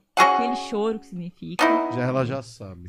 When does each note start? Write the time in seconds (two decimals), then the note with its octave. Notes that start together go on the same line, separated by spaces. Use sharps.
0.17 C#4 F#4 G#4 F#5
1.59 B3 D#4 E4